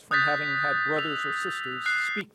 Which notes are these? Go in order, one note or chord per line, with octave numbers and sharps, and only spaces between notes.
D#6 F#6 G6 A6 B6
E6 F7
F#6 C7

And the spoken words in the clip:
from having had brothers or sisters speak